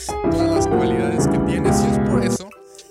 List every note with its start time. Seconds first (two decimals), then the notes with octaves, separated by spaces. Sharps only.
0.09 G#4 G#5
0.24 G2 E3 G3 E4 E5
0.40 E4 E5
0.56 G4 G5
0.66 G5
0.71 A2 F3 A#3 F#4 F#5
1.18 D2 C#3 E3 G3
1.65 C#2 B2 G#3 G4 G5
2.12 A#2 G3 B3